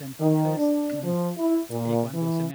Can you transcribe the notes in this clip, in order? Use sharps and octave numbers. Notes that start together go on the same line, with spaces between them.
D#3
D4
F3
E4
A#2
E3